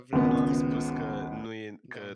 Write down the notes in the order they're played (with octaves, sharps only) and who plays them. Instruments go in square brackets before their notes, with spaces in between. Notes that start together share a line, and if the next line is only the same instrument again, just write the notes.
[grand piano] G#1 C#2 B3